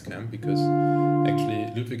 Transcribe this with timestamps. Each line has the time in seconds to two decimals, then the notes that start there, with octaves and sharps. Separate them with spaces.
0.44 D3 F4